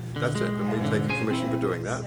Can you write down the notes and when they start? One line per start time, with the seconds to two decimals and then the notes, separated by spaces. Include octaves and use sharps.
0.16 D3
0.35 G#3
0.81 G#2 D3
1.09 C#4 G#4 C5 G#5
1.31 C4 E4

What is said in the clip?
That's it. And we take a commission for doing that.